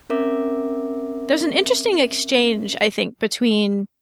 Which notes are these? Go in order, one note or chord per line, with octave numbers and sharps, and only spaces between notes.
C4 C#4 A#4 E5 D6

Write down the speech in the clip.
There's an interesting exchange, I think, between